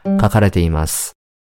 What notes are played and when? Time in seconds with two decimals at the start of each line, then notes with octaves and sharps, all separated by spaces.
0.05 G3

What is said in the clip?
書かれています。